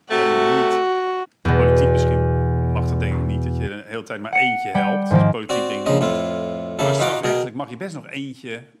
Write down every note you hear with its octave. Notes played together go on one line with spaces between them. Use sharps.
C3 A3 F#4
E2 B2
F#5 C#7
G3 F#5 G5
G#2 D#3 F3 A#3
C4 F#4 D5
A#1 C#3 F3 D#5
F2 A2 E4 F4
C#3 E3 A#3 E4 A4
E3 D#4 F4 F#4 F#5 D6
B2 G#4 A#4 G5